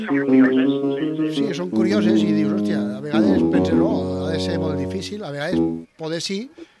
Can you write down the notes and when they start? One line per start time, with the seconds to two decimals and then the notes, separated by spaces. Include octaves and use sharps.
0.10 C#3
0.28 C3
0.46 C3
0.64 C#3
0.82 C#3
1.00 D#3
1.18 D#3
1.37 C#3
1.72 A2
1.91 G#2
2.04 A2
2.17 G#2
3.13 A2
3.20 G#2
3.28 F#2
3.35 E2
3.54 F#2
3.71 E2
3.90 F#2
5.52 E2